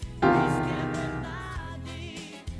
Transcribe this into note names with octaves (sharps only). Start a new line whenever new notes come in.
E2 C3 D#3 F4 G4